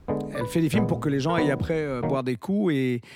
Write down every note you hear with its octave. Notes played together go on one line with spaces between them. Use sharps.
D3 G#3 B3
D5
B4
A#2 G#3 B3
A#4
D#3 F#3 B3 B4
D#3 F#3 A#3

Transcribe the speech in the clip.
elle fait des films pour que les gens aillent après euh, boire des coups et,